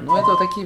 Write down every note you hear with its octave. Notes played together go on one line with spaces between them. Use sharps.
B5
D#5
C6